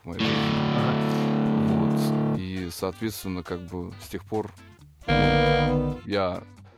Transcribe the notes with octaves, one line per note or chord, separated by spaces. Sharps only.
A2 D3
A#1 D3 D#3 A#3 B3 D5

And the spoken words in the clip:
в моей жизни. Ага. Вот. И, соответственно, как бы с тех пор, ну, я...